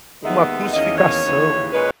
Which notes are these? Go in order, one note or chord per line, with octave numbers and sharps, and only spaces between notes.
D#2 D#3 G#3 B3 D#4 E5
E2 D#3 A#3 C#4 D#5
C#5
D#2 C#3 E3
A#2 G#3 C#4 B4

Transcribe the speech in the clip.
uma crucificação.